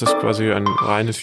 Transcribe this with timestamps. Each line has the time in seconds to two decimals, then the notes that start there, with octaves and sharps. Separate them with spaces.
0.06 C4 D#4 A4 D5 D6
0.66 C6
0.78 D6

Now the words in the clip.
ist quasi ein reines